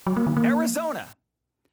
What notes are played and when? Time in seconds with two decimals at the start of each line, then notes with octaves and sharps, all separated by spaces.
0.07 F#3
0.17 A#3
0.27 D#3
0.37 A#3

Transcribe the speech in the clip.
Arizona,